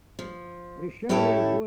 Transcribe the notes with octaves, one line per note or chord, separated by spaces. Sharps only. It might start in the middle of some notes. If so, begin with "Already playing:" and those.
F3
A2 C#4 E4 G4 A4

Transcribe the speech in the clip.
решавал го